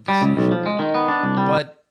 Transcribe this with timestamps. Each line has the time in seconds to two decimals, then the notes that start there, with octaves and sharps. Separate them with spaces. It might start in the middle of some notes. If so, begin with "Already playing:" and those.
0.08 G3
0.22 C#2
0.37 B1
0.51 F3
0.66 G#3
0.79 D#3
0.95 B3
1.08 D4
1.23 C2
1.37 G3